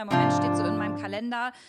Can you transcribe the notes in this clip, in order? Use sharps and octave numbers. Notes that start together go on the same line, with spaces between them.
G#2 C3 F3 D4 F4